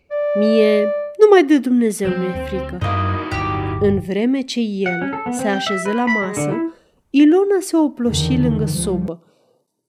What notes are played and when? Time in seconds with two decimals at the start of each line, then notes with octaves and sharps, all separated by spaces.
0.11 D5
2.05 F3 G3 C4
2.35 D2
2.81 F#2 A#3 D#4 E4 F#4 D#5
3.31 D1 G1 G4
4.86 F#5
5.02 C#4
5.13 A4
5.26 B3
5.39 C4
5.53 G5
5.67 E5
5.86 B4
6.07 B5
6.22 G#3
6.37 D3
6.52 E4
8.06 E2 D3 D#3
8.71 C#2 F3 G3